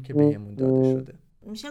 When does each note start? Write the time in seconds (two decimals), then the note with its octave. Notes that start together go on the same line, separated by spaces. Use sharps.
0.15 D3
0.59 C3